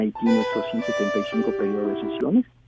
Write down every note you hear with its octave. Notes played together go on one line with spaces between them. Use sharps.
A5
B4 G5
E5
D5
G4
F#4
E4
E4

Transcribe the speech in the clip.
Haití nuestro 175 periodo de sesiones